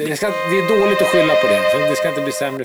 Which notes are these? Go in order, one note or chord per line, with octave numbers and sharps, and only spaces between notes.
C5 D#5